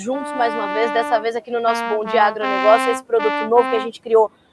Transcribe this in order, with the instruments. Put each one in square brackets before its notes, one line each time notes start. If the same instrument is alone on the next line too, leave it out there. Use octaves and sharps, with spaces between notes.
[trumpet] D4
A#3
A3
C4
D4
C4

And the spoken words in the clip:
juntos mais uma vez, dessa vez aqui no nosso Bom Dia Agronegócio, esse produto novo que a gente criou